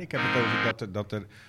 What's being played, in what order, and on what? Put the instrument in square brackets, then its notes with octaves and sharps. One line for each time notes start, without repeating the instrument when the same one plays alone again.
[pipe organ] G#2 F3 G#3 C4 D#4 A#4